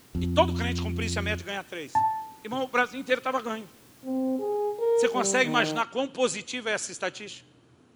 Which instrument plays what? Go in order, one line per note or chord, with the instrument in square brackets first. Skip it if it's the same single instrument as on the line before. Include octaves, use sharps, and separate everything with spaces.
[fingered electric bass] F2
[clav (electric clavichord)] A5
[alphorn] C4
G#4
A#4
G3
D#3